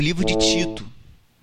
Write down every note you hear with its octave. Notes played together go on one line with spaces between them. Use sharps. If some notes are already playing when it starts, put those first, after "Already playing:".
A2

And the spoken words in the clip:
livro de Tito.